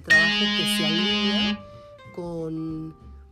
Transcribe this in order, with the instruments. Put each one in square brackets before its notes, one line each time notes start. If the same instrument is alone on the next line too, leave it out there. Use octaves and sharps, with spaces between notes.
[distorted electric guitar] G#3 D#5 [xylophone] A#6